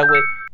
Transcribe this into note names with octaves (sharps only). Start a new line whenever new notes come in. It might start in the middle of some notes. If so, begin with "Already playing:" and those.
G6
E6
C#7